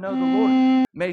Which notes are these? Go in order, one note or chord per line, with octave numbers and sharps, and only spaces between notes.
C4